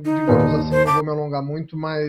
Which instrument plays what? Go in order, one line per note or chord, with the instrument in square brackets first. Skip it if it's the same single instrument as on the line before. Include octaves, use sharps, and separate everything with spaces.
[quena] D#4
[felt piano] D#2 A#2 B3
D#2
[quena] C5
[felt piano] A5 [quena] D6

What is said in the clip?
Digamos assim, não vou me alongar muito, mas.